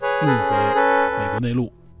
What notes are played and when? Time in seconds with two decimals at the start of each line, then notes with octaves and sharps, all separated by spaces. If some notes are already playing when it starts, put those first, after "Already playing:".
0.02 G#4 B4 C#5
0.26 A4 B4
0.39 C#4
0.50 A#4 C5
0.75 C#4 A4 B4
1.11 C#4